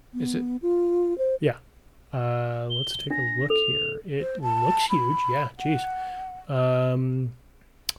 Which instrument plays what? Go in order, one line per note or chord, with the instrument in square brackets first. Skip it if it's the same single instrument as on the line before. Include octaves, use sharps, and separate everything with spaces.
[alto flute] B3
F4
C5
[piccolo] G7
[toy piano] D4 [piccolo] A#6
[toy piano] A4 [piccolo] F7
[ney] C5
A5
B5
F#5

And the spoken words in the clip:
Is it? Yeah. Uh, let's take a look here. It looks huge. Yeah, geez. Um,